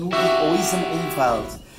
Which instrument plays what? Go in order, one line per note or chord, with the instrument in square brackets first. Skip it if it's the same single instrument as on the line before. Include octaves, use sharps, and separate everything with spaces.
[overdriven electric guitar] E4 G4 [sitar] F#4 [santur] E5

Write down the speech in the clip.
nur in unserem Umfeld,